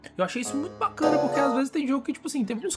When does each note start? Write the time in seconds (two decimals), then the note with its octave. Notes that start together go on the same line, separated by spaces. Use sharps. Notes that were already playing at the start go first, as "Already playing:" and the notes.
0.45 G#2
1.02 E2 A#2 C#3 F3 B3 D4
1.34 A#3 D4 A#4 D#5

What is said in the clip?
Eu achei isso muito bacana, porque às vezes tem jogo que, tipo assim, tem uns